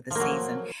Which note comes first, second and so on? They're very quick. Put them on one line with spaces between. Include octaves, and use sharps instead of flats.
F3 A#3 F#3